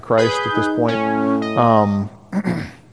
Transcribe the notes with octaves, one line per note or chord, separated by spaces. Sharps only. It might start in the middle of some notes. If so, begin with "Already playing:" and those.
G#4 B4 G6
D#4
A2 C#4
D#5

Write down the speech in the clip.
Christ at this point. Um,